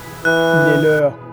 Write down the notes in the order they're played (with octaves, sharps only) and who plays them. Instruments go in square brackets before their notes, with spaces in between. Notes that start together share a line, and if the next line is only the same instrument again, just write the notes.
[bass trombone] E3 [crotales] F#6